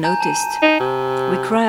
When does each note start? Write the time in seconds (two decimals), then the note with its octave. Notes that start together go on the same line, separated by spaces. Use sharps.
0.04 G#5 A#5 G6
0.20 A5 D#7
0.62 D#4
0.80 C3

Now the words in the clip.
noticed. We cry